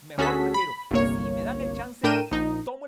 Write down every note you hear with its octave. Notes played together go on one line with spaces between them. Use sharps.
D2 C#4 F#4 G#4 A4 B6
B5
G1 C2 A#3 C#5
A2 D4 A#4 G5 D#7 E7
A#1 D#4